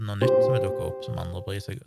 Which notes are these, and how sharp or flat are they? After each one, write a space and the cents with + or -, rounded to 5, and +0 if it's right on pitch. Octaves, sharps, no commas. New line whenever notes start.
G4 +0 C5 +0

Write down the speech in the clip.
det noe nytt som er dukka opp som, seg,